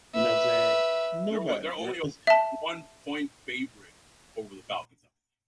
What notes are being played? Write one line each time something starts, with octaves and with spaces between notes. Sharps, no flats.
B4 E5
E5 A5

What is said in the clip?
You know what I'm saying? Nobody. they're only That's- One point favorite over the Falcons.